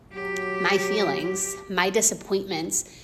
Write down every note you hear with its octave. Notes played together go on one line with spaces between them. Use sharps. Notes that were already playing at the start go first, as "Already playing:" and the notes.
F#3 G4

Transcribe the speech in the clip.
My feelings, my disappointments,